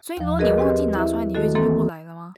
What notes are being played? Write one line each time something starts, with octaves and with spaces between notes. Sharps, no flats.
D#2 F3
F#4 G#4 A#4 B4 D#5
C4 G4 B4 D#5
E4 G4 E5
D#3 A3 F#4 A4
E3 A#3 C4 A4